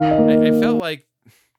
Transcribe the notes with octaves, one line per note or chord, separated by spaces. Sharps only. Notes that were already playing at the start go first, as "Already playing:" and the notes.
Already playing: D#3 F5
D#5
A#3